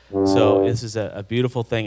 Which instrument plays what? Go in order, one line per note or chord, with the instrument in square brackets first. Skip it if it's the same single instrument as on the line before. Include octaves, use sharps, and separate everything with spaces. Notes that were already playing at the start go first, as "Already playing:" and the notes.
[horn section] G2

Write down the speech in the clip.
So this is a, a beautiful thing.